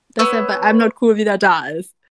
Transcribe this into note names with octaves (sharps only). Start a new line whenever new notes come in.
B3 B4 C#5 E6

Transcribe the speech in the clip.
Dass er bei I'm Not Cool wieder da ist.